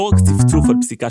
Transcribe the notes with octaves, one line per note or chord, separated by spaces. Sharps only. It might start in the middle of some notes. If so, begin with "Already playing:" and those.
F#2
G2
B2
D2
B3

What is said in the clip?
רק צפצוף על פסיקה